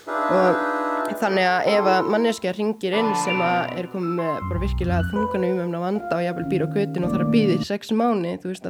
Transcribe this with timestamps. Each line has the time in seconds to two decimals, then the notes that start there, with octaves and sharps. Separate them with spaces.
0.07 D4 D#4 F4 G#4 B4 E5
1.26 A4 D#5
1.67 G#4 A4 G5 C6
1.82 E4
2.93 D3 F3 B4 D5 A5
3.27 B2 B3 C4 D7 F7
4.03 E6
4.19 C6
4.42 F#2
4.55 B1
4.82 F2
5.00 F#6
5.16 B4
5.96 F4 F5
6.42 D#3 C#4
7.03 B2 D#3 A3 A#3 D5
7.23 D4